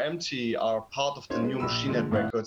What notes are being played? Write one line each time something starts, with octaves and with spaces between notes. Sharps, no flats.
C#4 D#4 F4 A#4 C5 C#5
G#3 B3
A#1 B5 E6
A#2 D3 F3 G#3
G#1 A2 E4 F5 F#5 F#6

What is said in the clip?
Empty are part of the new Machine Head record.